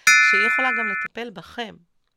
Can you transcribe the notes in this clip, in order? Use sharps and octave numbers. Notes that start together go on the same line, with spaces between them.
E6 F#6 A6 C7 D7 D#7